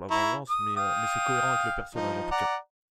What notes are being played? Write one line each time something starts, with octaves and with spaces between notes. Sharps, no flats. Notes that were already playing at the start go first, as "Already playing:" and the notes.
E4 A#5 C#6
D#6
F5 G5 D#6
F3 D#4
D5 F#5 A#5